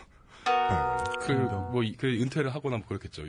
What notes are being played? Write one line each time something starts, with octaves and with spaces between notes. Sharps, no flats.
B3 F#4 A#4